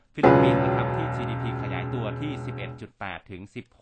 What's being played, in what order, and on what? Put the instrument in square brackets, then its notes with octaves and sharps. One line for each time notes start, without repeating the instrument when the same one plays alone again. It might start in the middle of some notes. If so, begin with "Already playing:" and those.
[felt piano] E1 C#2 F#3 F4 G#4 B4